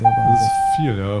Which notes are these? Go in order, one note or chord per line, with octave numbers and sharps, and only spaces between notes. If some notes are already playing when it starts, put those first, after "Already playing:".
G5